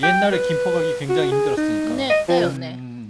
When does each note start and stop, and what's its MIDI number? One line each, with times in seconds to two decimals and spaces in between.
0.03 0.25 79
0.32 0.99 71
1.09 1.27 66
1.32 1.56 68
1.57 1.98 63
2.10 2.21 75
2.28 2.46 53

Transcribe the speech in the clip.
옛날에 김포 가기 굉장히 힘들었으니까. ねだよね、 음.